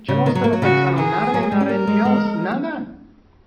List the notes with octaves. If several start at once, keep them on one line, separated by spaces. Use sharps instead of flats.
C#3
D#3
F#3
A#3
F#3
C#3 F#4
D#3 G#4
F#3
A#3
G#3
C#4
A#3 A#4
G#3
G#3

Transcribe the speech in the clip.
Yo no estaba pensando nada de nada en Dios. Nada.